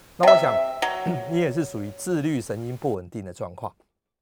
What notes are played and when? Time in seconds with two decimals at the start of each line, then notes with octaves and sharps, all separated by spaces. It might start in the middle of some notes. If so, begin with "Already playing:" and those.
0.23 C3 E5
0.82 F#3